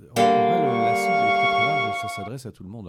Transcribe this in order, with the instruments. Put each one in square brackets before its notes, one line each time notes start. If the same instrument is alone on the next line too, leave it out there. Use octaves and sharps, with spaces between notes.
[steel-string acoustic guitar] D3 G3 A#3
[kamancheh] F5 C#6